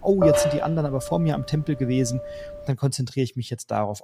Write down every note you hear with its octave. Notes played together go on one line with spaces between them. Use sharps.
D5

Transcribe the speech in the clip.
Oh, jetzt sind die anderen aber vor mir am Tempel gewesen, dann konzentriere ich mich jetzt darauf.